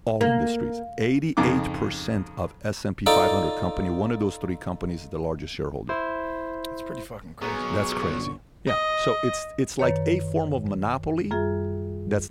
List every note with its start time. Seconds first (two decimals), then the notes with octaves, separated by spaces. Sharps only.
0.21 A#3
1.37 F2 C#3 D#4 D6
3.06 D#4 F4 A4 D5
5.89 E4 C5
7.42 F#3 B3 G#4 A#5 C#6
8.02 G1 D3
8.67 D#5
9.79 F#2 D#3 B4 C#5
11.31 F#2 G3 F4 G#4 E5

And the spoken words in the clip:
all industries. 88% of S&P 500 company, one of those three companies is the largest shareholder. That's pretty fucking crazy. That's crazy. Yeah. So it's it's like a form of monopoly that's